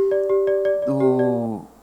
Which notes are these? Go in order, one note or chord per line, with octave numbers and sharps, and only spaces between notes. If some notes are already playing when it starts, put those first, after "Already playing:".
Already playing: G4
D5
G4
D5
D5
D5
G4
D5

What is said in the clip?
do